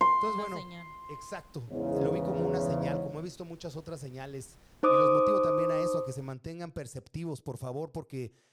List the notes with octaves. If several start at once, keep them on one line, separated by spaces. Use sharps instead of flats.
C6
E2 G#2 C#3
D#4 C5 D6 D#6